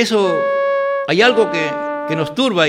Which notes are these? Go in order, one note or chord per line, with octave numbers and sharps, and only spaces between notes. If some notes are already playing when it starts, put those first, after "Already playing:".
C#5
D4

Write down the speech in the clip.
eso, hay algo que, nos turba